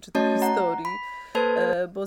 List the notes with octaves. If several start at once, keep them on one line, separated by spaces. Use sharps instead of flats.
A3 C#4 F#4 C#5 D#5 A5
F#5 A#5
B5
A#3 A4 B4 C5 A5 G#6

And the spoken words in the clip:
czy tych historii, bo